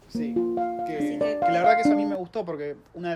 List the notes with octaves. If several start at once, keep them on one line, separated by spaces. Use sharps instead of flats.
A#3
F4
F5
F5
D4
D5
F5
F5
D4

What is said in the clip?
Sí. Que, Así que- que la verdad que eso a mí me gustó porque una de